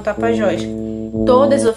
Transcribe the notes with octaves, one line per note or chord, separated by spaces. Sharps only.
A2
A2
A2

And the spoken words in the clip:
Tapajós. Todas as